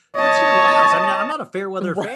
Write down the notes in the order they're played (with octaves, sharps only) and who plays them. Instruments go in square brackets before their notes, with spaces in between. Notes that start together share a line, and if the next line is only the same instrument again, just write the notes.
[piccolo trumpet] C#5 [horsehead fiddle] D#5 A5